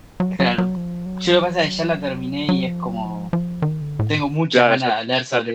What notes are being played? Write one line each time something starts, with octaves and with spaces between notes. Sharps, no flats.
F#3
F#3
F#3
F3
F#3
F#3
F3
F#3
F3
F3
D#3
D3
A2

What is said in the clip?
Claro. Yo lo que pasa es que ya la terminé y es como. Tengo muchas Claro, ganas de hablar ya sobre.